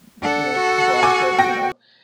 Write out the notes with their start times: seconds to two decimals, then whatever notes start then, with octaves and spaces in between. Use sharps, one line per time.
0.23 D4 A4 F#5
0.55 F#4
1.03 G#5 D6
1.39 G5 A#6